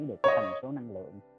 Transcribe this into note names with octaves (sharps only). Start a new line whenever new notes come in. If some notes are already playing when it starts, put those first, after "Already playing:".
C#5
D#5